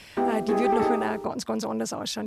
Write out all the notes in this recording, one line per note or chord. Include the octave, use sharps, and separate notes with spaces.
G#3 B3 E4 G4
G#3 B3 E4 G4 G#4
G4
A4
A#3 D#4 G4 G#4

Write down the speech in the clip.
äh, die würde noch ganz, ganz anders ausschauen.